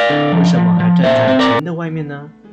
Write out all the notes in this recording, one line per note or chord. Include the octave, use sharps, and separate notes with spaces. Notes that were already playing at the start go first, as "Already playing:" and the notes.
Already playing: D5 F5
D3
F3
F3
F3
A#2 C5 E5
C4
A#4 D5